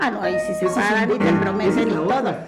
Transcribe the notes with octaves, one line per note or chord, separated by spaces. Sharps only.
D#5
C#6
G2
D#3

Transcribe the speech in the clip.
Ah, no, ahí sí se Ese es paran un- y te eh, prometen y la todo.